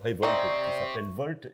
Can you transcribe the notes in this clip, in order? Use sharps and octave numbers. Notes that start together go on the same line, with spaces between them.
C4 D#4 G4 C5 D5 E5 C#6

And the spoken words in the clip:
Révolte, qui s'appelle Volt.